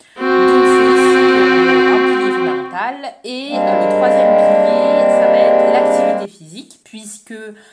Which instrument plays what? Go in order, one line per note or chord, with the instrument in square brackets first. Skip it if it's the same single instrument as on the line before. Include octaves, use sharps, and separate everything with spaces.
[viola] C4 F#4
[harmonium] G3 G#3 A#3 C4 D4